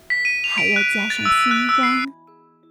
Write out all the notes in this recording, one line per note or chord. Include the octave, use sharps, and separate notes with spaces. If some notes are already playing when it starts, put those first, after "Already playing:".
B6
D#7
F7
D7
F#6
A6
E6
F#6
E6
C7